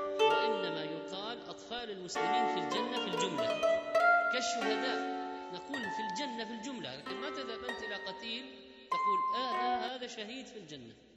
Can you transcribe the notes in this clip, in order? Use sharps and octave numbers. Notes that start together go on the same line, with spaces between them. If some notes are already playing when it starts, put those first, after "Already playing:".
Already playing: D4 G4
A4
A#4
A#3 D4 F#4 A4
C5
B4
A#4
A#4
B4
E5
D#5
E5
E5
F5
C#4 F#4 A4 G5
A#5
A5
C4 D#4 G4
A#5
C6
B3 D#4 F#4